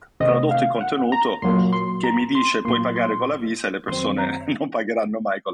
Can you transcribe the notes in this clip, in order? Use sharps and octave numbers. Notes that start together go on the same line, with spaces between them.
C3 D#3 A3 C4 D#5
F5
F#5
A#5
A#2 F#3 A#3 C6
C6
A#5
C6
A#2 F#3 A#3 C6
C6
F#2 D#3 F#3 C4 C6
A#5